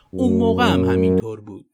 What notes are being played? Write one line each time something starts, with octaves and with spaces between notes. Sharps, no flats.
F#2
F#2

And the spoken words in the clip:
اون موقع هم همینطور بود.